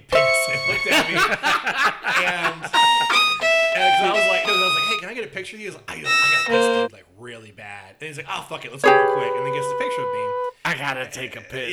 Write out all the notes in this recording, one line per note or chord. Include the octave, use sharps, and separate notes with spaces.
C5 E5 C#6 C#7
A#5
D#6
E5
G5
E5
D#6
E6 A#6
A#3 C5
G4 G#4 B4 C#5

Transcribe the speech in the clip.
piss," and looked at me, and and because I was like, no, I was like, hey, can I get a picture? He was like, I, I got to piss, dude, like really bad. And he's like, oh fuck it, let's do it real quick. And then gets a picture of me. I gotta take a piss.